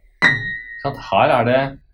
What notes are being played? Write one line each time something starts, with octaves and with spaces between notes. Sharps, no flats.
A#6 B6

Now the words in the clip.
Mm. Her er det